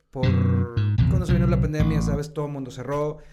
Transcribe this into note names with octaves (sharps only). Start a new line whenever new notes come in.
F#2 B2 D3
G#2
A#1 E2 C3
B1 C#3 F#3
A1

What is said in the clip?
Por cuando se vino la pandemia, sabes, todo el mundo cerró.